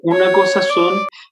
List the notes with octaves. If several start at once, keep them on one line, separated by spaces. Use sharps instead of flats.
C#5
D5